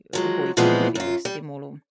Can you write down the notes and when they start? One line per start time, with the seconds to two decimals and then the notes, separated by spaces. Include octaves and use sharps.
0.13 F3 F#3 G#3
0.57 A#2 E3 F3 G#3 B3 C4
0.95 F#2 F4
1.25 G3